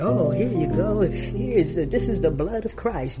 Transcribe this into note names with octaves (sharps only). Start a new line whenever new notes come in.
B2 G3 D#5
D5
F4
B2 G#3 D#4
F4
B2 G#3 G4
B2 G3 G4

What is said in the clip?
oh, here you go. Here's the, this is the blood of Christ.